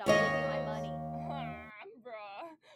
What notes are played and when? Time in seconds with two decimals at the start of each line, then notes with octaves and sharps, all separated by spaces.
0.06 D#2 C#5 D#5